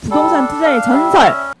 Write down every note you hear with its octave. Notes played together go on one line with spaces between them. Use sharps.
G3 A4
D4
D4 F5
G3 E5
C#4 E5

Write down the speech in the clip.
부동산 투자의 전설.